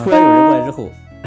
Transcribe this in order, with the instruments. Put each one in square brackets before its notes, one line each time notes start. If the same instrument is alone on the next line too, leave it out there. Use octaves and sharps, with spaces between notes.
[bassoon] D#4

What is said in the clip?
突然有人过来之后，